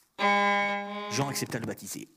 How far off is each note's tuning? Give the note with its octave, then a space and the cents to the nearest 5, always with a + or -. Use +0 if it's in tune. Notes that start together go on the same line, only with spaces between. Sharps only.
G#3 -45
G#3 -10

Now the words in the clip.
Jean accepta de le baptiser.